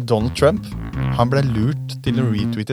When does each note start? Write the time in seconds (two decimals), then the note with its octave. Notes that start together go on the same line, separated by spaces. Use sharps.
0.21 E2
0.39 E2
0.57 G#2
0.72 A1
0.93 C2
1.19 A#2
1.38 D1
1.63 C3
2.06 A#2
2.38 A#2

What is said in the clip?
Donald Trump han ble lurt til å retweete